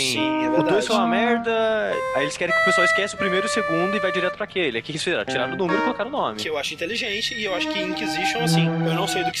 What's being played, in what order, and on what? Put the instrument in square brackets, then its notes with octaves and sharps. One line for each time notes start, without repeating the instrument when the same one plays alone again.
[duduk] D#4
A#3
[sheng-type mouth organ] C5
E5
D5
[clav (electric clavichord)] C3 [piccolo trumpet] G5
[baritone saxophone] D#4 [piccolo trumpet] A#4 [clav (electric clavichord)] C#5
[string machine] A#6
D#4
G5
E3
F#5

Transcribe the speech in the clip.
Sim, é o verdade. 2 foi uma merda, aí eles querem que o pessoal esquece o primeiro e o segundo e vai direto pra aquele. O que que eles fizeram? Tiraram o número e colocaram o nome. Que eu acho inteligente e eu acho que Inquisition, assim, eu não sei do que